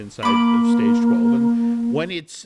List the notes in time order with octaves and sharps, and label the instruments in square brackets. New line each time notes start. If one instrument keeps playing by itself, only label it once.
[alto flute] A#3 [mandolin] B5 D6